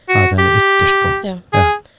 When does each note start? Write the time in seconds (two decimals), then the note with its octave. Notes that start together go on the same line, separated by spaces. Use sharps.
0.09 F#4
0.38 G4
1.53 G#4